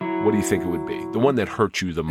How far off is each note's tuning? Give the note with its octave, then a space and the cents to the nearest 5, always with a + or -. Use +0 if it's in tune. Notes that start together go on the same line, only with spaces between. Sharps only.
F#3 +0 E4 +0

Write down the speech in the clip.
what do you think it would be? The one that hurt you the most.